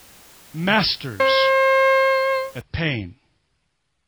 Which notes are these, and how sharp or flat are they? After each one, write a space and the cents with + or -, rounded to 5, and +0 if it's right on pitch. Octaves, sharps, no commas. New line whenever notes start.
C5 +35